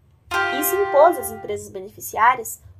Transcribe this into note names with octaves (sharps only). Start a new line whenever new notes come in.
F4 G4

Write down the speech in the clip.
Isso impôs às empresas beneficiárias